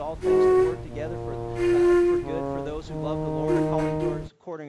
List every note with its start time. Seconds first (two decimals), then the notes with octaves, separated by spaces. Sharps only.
0.23 G#2 F#4
0.56 A#2
0.89 A#2
1.57 F4
2.23 C#3
2.89 D#3
3.48 F4
3.57 D#4
3.79 D#4
4.00 F4